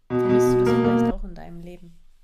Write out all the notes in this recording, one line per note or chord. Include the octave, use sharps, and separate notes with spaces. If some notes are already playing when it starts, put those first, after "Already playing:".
B2
B2
B2
A#3
A#3